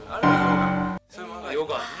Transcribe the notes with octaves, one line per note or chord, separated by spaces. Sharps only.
F#1 D4 F#5 G5 C6 F6